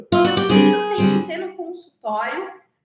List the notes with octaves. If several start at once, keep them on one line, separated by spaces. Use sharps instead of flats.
F4
F#4
G4
D3 G3 C4 G#4
D3 G3 C4